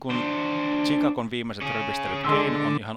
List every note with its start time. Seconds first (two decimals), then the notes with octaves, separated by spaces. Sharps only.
0.11 D4 C5
1.62 C#4 G#4
2.24 D3 G#3 C6 E6